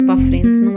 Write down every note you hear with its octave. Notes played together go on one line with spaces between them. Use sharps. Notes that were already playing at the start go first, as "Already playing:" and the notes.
Already playing: C4
F1
A#3